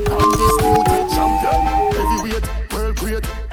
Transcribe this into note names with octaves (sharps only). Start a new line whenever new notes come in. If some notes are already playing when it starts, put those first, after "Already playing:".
Already playing: G#4
D#4 C6 D6
A4
G5
D#4 F#5 G#5
F#4
G#5
D#4 G5 A5
B4
D#4
G#4
D#4 A#5 C6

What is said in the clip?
Undisputed champion, heavyweight, world great.